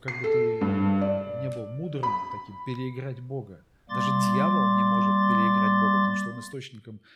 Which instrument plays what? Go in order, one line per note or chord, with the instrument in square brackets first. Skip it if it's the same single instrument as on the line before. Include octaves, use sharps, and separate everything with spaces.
[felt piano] C7
A4
G2
D5
B5
[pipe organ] G3 A#3 C6 D6 A6